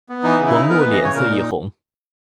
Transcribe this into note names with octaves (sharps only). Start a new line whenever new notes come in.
B3
E3 D#4
C#3
E4
D#4
B3 A#4
B4
E3
D#5
C#3 C#5
A#2 A#4
D#4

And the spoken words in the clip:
王洛脸色一红